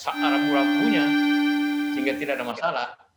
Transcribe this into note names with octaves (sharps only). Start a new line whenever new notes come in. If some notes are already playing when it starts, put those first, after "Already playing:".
D4 G5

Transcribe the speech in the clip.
rambu-rambunya sehingga tidak ada masalah.